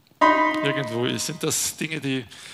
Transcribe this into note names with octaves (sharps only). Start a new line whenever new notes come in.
D#4 B5 C6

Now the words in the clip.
Irgendwo sind das Dinge, die